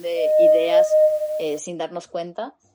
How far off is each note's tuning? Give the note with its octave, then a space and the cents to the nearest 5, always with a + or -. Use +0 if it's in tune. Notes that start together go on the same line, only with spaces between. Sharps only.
D#5 -15